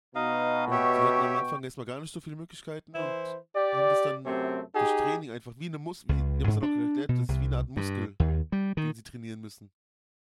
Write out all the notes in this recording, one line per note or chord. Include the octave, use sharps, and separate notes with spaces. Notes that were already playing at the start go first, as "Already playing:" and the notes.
B2 D#4 D#5 F5
G4 C#5 E5 G5 C#6
E3 E4 C5
G4 D5
F#2 C3 A3 C4
D#4 G4 G#4
C#2
G#2
D4
B2
C2
G2
D#2
G3
D#3